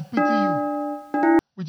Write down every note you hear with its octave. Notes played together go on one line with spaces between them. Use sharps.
D4
D4
E4